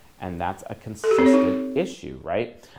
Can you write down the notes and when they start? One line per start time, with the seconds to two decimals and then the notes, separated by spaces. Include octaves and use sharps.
1.04 A4
1.11 G4
1.19 C4
1.26 C#5
1.33 D#4